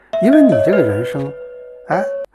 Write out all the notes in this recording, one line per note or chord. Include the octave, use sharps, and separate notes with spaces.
E5
D#5
C#5
B4
C#5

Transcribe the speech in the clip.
因为你这个人生，哎，